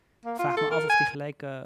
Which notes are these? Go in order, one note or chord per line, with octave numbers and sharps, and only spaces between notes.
A#3
F4
A4
A#4
G#5